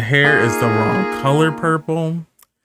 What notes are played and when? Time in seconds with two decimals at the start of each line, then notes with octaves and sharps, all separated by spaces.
0.24 A#3 D#4 F4 G#4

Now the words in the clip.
hair is the wrong color purple.